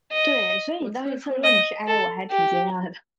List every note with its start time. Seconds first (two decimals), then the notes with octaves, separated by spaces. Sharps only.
0.13 D#5
1.44 D#5
1.88 A4
2.31 G4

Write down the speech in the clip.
对，所以我你当时说说你是 I，我还挺惊讶的。